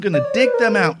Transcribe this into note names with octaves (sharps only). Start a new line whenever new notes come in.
D5
C#5
C5
B4
A#4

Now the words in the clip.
going to dig them out